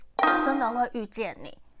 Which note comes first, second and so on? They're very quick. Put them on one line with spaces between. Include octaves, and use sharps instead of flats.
G5 D#4 F4